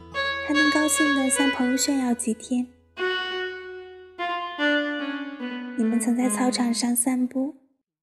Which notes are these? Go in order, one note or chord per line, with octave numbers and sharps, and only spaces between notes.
C#5
C#5
C#5
B4
F#4
F4
D4
C#4
B3
A3
G#3